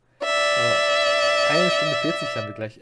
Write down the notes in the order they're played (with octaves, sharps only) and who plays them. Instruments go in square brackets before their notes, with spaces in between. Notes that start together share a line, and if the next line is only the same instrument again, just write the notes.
[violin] D5 E5